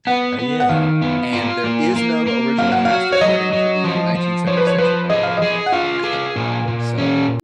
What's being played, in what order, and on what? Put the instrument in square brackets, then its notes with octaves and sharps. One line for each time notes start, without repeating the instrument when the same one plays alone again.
[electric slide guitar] B3 [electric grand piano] F#5
[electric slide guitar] B3
[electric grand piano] F#5
[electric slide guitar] D#3 [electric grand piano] F5
[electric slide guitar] B3
F4
A#3
A#3
A#3
[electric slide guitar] F#3 [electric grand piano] F5
[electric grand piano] F#5
F5
[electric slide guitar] F#4
[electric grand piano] C#5
[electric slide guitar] F#3 [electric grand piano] D#5
[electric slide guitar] F#3
F3
F3
[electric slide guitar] F3 [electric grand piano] C#5
[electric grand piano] B4
C#5
[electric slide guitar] F3 [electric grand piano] B4
[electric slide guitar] G#4 [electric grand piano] D#5
[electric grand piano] F5
[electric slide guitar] G#4 [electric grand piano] D#5
[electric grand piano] F#5
[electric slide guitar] F4 [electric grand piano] F5
[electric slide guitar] G#4
A#2
A#2
C#4